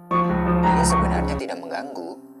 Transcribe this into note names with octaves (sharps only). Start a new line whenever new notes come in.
F3 C#6
C#2
F3
C#2 A#5
C#2
C#6
C#2
C#3